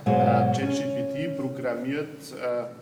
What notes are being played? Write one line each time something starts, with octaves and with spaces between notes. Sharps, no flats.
G#2 B2 F#3 G#3
C#4